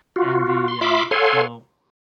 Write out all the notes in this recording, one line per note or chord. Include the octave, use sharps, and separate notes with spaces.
F4 F#4
C6
F4 E5 B5 C6 D6
A4 C#5 F5 F#5 G#5 C6